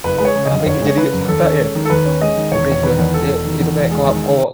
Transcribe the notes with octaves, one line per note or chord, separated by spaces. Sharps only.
F#1 B4
G#3 B4
C#5
C#3
D#5
F#2
F#1 C#5
G#3
C#5
C#3 B4
F#2
D#2 A4
C#4
G#3
D#3
A4
D#2 B4
C#4
G#3 D#5
D#3
E1 C#5
E1 C#5
D#3 B4
E2
E1 A4
E1
D#3
E2
E1
G#3
D#3